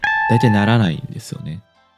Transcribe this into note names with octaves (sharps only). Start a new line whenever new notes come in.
G#5 A5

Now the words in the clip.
大体ならないんですよね。